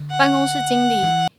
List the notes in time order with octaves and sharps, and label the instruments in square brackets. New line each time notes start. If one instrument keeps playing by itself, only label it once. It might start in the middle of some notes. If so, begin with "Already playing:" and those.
Already playing: [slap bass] D3
[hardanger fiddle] F#5
[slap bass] E3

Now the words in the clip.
办公室经理